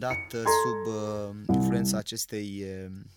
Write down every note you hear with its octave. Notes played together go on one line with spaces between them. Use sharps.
C#7
A4 A#5 C6 G#6
C2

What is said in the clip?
dat uh, sub uh, influența acestei